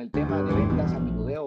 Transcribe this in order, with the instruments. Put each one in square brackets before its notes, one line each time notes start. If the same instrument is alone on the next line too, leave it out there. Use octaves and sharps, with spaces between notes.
[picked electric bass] D2
G2
F#1 D#2 G#2 E3
A1 E2 G2 B2
A#1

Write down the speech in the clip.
el tema de ventas a menudeo